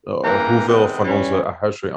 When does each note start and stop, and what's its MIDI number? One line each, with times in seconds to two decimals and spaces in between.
0.24 0.63 43
0.24 0.63 49
0.24 0.63 52
0.24 0.63 58
0.24 0.63 82
0.68 1.01 48
0.68 1.01 51
0.68 1.01 56
0.68 1.01 59
1.04 1.40 52
1.04 1.40 55
1.04 1.40 61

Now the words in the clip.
uh, hoeveel van onze hashrate